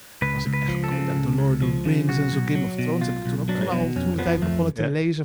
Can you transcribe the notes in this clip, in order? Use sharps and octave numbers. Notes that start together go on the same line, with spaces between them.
C#2 B4
C#2
B4
F3
A4
C#3
C#2
C#2
F3
C#3
B1 F#4
B1
F#3
B2
B1 F4
B1
F#3 D4
B2
F2 C#4
F3 B3
F2 A3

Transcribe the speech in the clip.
was ik echt... Dat The Lord of the Rings en zo Game of Thrones heb ik toen ook toen Oh ja. al toen de tijd begonnen te lezen...